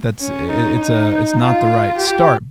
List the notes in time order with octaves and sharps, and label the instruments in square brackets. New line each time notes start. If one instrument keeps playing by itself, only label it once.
[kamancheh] C#4
D#4
D#4
F4
G4